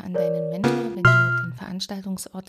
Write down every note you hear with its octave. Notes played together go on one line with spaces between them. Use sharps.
A#4 C#5 D5
C#3 A#3 B3 F4
B2 E5 C6 F6